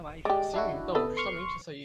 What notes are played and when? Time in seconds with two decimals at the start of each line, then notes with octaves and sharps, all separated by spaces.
0.25 G#3 G4 D5
0.54 D4 E4 F#4
0.95 B3 A4 B4
1.17 C6 C#6 F6